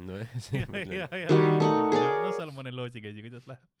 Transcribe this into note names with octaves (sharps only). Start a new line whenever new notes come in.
D#3 G3 F#4
A3 D#4 F#5
G#4 A#4 C#5 D5